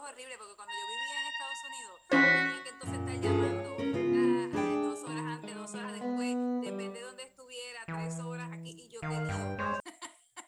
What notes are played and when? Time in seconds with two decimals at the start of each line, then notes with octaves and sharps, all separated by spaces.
0.67 A#5
2.12 E3 C#4 F#4 C5 B6
2.83 F#2 A#2
3.23 G2 C#4 F4 G#4 A4
3.43 C#5
3.78 C#4 A#4
3.93 C#3 B3 F4
4.53 D4 G#4 C#5 G5
5.07 D#3
5.44 G#3
5.74 G#3
6.01 B3
6.66 G3
7.88 E3
9.02 D#3 F5
9.29 G2 G5
9.59 G#3 C5 C#5